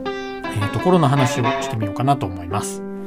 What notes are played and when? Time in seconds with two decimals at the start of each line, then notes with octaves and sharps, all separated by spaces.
0.06 G4
0.44 E4
0.61 C#4
0.79 E4
1.17 C#3
1.44 C3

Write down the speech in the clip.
えー、ところの話をしてみようかなと思います。